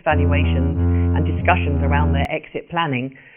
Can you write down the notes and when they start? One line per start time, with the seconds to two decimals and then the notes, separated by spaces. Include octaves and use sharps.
0.12 F2
0.44 E2
0.77 F2
1.41 F2
1.73 E2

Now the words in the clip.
valuations and discussions around their exit planning